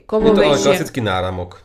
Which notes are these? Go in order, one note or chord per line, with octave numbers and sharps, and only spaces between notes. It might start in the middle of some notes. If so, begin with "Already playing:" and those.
G3 A3 C#4 D#4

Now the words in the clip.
Je to ale kovovejšie. klasický náramok.